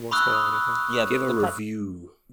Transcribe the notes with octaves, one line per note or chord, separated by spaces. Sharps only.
B5 C#6 D#6 E6 F#6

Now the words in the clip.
won't spoil anything. yeah Give the, a the pre- review.